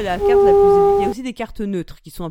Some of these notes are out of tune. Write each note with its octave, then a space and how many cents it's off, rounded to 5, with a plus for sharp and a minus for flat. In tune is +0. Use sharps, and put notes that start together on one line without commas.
G4 +35